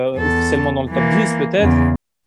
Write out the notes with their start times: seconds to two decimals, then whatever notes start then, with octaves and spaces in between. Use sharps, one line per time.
0.16 E2 A4
0.90 E3 A#3
1.59 E2 C#3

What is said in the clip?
officiellement dans le top 10 peut-être,